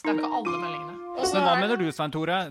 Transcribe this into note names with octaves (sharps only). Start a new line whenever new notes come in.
D#4 A#4 A#5
F4 C6 D6 D#7
F#4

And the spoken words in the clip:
Det er ikke alle meldingene. Også Men hva er- mener du, Svein Tore?